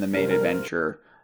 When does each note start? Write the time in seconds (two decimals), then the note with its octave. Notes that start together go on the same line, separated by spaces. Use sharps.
0.13 C3 G3 C4 A#4
0.22 C5
0.31 A#4
0.52 C5